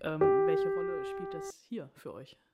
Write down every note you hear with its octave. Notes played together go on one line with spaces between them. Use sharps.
G4